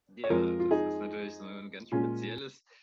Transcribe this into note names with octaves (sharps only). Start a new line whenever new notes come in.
C#5
F2 F3 G#3 F4 A#4
F4
D#4 G#4
A#2 G#3 C#4 F4